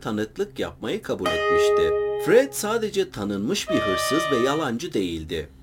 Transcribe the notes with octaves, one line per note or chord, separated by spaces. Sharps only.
G#4 D#5
D5 D#5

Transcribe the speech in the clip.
tanıklık yapmayı kabul etmişti. Fred sadece tanınmış bir hırsız ve yalancı değildi.